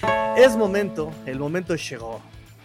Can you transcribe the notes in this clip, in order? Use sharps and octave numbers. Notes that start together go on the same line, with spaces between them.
A3 C#5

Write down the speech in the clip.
es momento, el momento llegó.